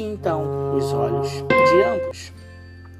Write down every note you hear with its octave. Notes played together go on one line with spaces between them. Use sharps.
C#3
C5